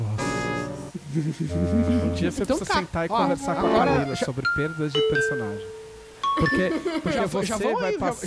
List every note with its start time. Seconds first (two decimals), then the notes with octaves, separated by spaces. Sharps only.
0.18 D#1 A#1 C#3 F#3 D4 G#4
1.48 F2
3.20 C#4
3.39 C#4
3.61 A3 C#4 F4 F#4 A4 D5
3.83 E2 C#3 C4 A#4 G#5
4.05 F5
4.45 F6
4.95 A4
5.15 G6
6.24 C#6
6.46 A6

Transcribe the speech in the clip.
Nossa. Um dia você Então precisa tá. sentar e Ó, conversar com a Camila já- sobre perdas de personagem. Porque, porque Já, você já, vão, vai aí, já- passar...